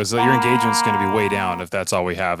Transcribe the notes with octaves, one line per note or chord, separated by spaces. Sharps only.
A#3 F#5 A#5 B5